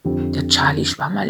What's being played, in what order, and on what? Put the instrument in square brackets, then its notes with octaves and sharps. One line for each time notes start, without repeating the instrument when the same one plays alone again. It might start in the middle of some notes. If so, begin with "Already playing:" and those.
[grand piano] F2 D3 F3 C4 G4